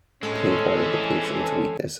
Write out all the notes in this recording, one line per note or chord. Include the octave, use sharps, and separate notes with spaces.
A2 G#3 C4 C#4 A4
E3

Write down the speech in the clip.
pinpointed the Patriots' weakness.